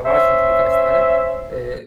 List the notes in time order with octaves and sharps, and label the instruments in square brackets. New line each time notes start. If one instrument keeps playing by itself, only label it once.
[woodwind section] C#4 C5 E5